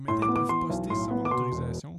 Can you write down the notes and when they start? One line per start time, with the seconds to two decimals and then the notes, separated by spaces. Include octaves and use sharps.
0.08 A2 C6
0.22 D6
0.29 B3
0.36 D6
0.49 E3 C6
0.70 B1
0.90 A2 C6
1.11 B3
1.25 D6
1.31 B2 C6
1.52 E1